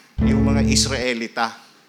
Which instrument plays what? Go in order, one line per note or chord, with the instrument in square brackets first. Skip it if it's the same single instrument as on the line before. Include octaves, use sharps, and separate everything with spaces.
[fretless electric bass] C#2 A2 A3